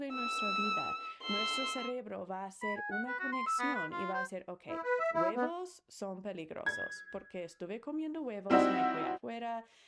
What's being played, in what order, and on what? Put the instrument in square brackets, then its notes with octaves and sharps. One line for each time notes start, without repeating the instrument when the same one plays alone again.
[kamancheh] E6
C6 E6
[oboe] B5
G#5
F#5
B4
F#4
C6
E6
B3
B4
F4
C5
[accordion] E4
B4
E5
E4
B3
[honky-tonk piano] G#6
G3 C4 D#4 E4 F#4